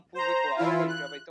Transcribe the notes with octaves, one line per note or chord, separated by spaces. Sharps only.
C5 A#5
E3 E4 F4
F#6